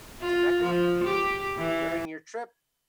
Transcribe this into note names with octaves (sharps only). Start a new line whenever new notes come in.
F4
F3
G4
E3